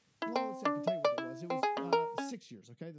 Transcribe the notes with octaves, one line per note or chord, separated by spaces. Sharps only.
E4
C4
D4
E5
D5
E4
C4
G#4
C#3
A#4
C#4